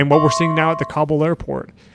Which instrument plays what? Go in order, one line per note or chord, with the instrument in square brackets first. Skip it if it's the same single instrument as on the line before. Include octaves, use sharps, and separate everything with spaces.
[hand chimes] E5 C6 C#6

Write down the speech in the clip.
and what we're seeing now at the Kabul airport,